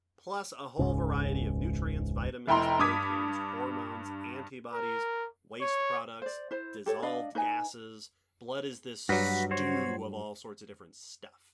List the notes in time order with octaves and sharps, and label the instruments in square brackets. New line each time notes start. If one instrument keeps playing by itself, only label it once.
[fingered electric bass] E1 C#2 G#2 C#3
[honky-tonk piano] F1 E4 G5 A#5 C6
G2 D6 D#6 G#6 B6
[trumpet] A#4
C#5
[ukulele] C5 D5
E4 C5
G4 A4 C#5
D4 D5 D#5 F5
D#4 B4 D#5 G#5
[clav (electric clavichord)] G2 F#3 [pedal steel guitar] F#4 B4
[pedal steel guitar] F#4 C5 C#5